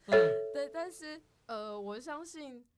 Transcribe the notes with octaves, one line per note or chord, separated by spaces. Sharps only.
A4 C#5 E5